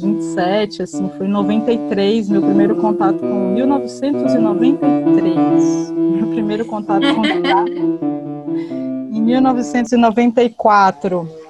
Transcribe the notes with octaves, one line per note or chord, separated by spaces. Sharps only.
E3
D3
D3
E3
D3
E3
F3
F3
E3
B2
B2
C3
E3
F3
E3
D3
E3
E3
D3
E3
E3
E3
F3
E3
D3
D3
E3
C3
D3
E3
D3